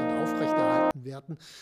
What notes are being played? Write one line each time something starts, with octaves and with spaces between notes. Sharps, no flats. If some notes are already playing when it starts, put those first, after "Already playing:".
Already playing: A#2 F3 A#3 D#4
A#2 F3 C4